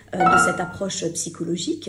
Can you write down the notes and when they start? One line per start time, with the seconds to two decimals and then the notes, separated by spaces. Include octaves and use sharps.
0.20 F#5
0.26 E6
0.32 F6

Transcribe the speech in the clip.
euh, de cette approche psychologique.